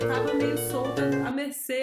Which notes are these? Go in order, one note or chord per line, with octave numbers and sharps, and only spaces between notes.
A#2
A4
B4
A#2
F#5
F#4
D5
C#3
C5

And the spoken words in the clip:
estava meio solta à mercê